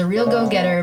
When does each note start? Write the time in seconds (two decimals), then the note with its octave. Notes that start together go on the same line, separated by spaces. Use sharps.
0.16 C#5
0.26 C#3 D#5
0.40 B3
0.54 B3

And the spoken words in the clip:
a real go-getter,